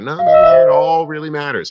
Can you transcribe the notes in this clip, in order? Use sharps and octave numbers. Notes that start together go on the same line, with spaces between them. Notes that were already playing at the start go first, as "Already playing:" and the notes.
F5
D#5
E6
E5
C5